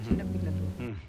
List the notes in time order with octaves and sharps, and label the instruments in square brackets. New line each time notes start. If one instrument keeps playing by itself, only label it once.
[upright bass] F#2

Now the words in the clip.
చిన్న పిల్లలు